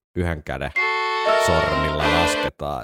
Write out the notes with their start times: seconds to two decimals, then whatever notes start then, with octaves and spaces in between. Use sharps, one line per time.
0.76 F#4 A4 C7
1.26 A#4 D#5 E5 E6
1.67 C4 C6
2.00 A3 D4 B4 C5 D5